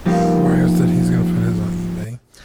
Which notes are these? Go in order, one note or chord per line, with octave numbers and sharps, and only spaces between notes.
F3 G3 A#3 B3 D#4 G4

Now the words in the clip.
Mario said he's gonna put his on eBay.